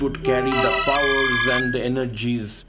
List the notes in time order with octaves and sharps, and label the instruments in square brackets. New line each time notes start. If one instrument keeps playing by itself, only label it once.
[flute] G4
[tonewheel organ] E5 B5 E6
[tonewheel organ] C6 D6 [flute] G#6